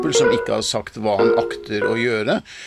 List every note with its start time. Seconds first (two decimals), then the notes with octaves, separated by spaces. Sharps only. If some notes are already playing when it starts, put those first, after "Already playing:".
Already playing: B3 F#4
0.15 A#4
0.24 B4
1.19 B3 F4 G#4 A#4
1.82 B4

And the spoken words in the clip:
som ikke har sagt hva han akter å gjøre.